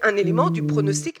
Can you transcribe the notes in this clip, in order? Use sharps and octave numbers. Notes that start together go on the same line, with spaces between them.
E3
D3